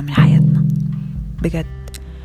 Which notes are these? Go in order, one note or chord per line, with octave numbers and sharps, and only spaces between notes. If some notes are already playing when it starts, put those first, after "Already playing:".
C3 D#3 G3